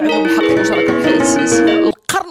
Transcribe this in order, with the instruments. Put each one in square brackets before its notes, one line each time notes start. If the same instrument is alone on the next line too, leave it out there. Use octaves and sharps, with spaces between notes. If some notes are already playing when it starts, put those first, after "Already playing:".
Already playing: [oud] D#4
[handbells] A#4 C#5 G#5
E4
G#4 B4
[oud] C#4
[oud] D#4 [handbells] E4
[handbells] G#4 B4
[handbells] B3 [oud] C#4
[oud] D#4 [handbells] E4 A#4
[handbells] B3 [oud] C#4
[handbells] E4 A#4
[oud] A#3 [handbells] E4
[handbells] G#4 D#5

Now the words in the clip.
عندهم الحق المشاركة في الحياة السياسية القرن